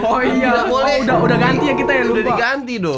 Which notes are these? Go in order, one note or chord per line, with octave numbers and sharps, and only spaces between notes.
A3 D5
D3 F3 G#3 D4 E4 B4
F4 F#4 A4 A#4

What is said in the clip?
Oh iya, Tidak boleh. oh, udah udah ganti ya kita ya Udah lupa. diganti dong.